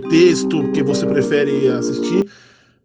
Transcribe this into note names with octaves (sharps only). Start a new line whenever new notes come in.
G3 C4 D#4 G4
G3 C4 D#4
G3 C4 D#4 G#4
A#4
G3 C4 D#4 D5
A#4
A#3 D4 F4
A#3 D4 F4 G#4
A#3 D4 F4
A#3 D4 F4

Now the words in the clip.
texto, que você prefere assistir.